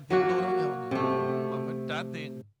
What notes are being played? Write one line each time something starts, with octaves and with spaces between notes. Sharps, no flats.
F#3 A#3 F#4
C3 A3